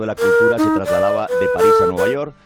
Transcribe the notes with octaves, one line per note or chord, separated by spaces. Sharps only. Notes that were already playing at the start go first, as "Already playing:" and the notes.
A#4
D#4
D5
B4
A4
B4